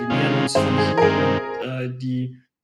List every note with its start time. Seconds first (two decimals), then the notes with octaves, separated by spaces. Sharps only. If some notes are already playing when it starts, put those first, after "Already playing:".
Already playing: G#4
0.10 C3 D#3 G#3 C#4 F4
0.55 G2 D#3 G#3 C4 C5
0.78 G#4
0.98 A#4
1.01 G2 D#3 G#3 C4 G#4